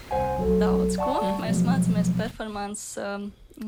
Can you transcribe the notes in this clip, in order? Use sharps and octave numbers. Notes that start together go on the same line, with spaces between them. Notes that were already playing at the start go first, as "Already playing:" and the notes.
C2 C5 F#5 G#5
B1 F#3 A4
D5 F#5 A5 C#6
B2 F3 F#3 G#3 B3